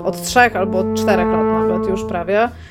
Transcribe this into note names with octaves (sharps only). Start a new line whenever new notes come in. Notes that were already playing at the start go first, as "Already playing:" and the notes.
Already playing: F3
A3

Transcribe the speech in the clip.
Od trzech albo od czterech lat nawet już prawie